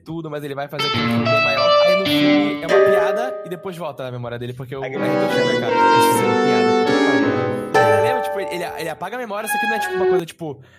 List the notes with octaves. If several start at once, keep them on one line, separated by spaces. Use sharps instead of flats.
A4
A#2
E5
D5
D3
G4 G#4 D5 D#5
D#3 G3 B3 C#4
B1 A#2 F#4 B4
F#1 A#4 C5
G3 B3 F#4 A4
C#4 D4 G4 G#4 A#4 C#5
G#2 B2 D#3 G3 B3 C4
A4 D5 G5
G#5
F#4